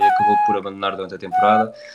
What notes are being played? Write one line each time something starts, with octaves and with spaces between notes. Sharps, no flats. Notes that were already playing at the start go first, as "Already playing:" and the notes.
G#5
F#5
G#5
F#5